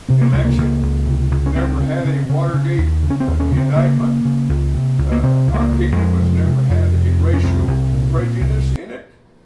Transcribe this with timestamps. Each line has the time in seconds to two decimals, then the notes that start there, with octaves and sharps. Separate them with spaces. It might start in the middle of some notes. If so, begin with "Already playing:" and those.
0.09 C3 C4
0.21 A#3
0.33 C#2 G#3
0.45 A#3
0.58 C#2
0.83 C#2
1.06 C3
1.31 C#2
1.46 C#4
1.55 C#3 C4
1.80 C#3
2.05 C#3
2.29 C#3
2.54 C#3
2.78 D#2
3.02 C#3
3.10 C#4
3.20 C4
3.27 D#2
3.40 C#4
3.51 C#3
3.57 C4
3.76 C#3 A#3
4.00 C#3
4.25 C#3
4.49 C#2
4.74 C3
4.98 C#2
5.12 A#3
5.23 C3 C4
5.47 C#2
5.54 G#3
5.59 A#3
5.72 C#2
5.96 F2 G#3
6.21 C3
6.45 C3
6.70 F2
6.94 C3
7.19 F2
7.34 C#4
7.43 C2 C4
7.67 C2
7.92 A#2
8.17 A#2
8.41 C2